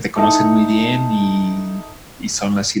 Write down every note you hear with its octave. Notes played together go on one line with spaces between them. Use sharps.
D#4 E4 A4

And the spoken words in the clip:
te conocen muy bien y y son así